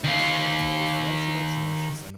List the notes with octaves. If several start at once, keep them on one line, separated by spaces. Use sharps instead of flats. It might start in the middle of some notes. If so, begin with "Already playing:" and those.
D#3 F5